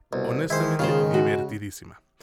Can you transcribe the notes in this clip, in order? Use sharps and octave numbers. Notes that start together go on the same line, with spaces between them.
C2 B2
D#3 G#3 E4 C5
C#3 G#3 F4 G#4 C5
F#4